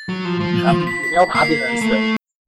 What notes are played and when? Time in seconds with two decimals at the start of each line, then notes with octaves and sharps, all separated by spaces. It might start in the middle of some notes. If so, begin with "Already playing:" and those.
Already playing: A6
0.09 F#3
0.25 F3
0.40 F3
0.87 B6
1.03 B6
1.19 B6
1.35 A#3 C7
1.81 A3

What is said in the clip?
嗯，你没有把它变成神